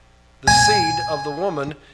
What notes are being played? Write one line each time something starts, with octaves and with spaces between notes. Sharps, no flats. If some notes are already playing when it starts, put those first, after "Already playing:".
G#5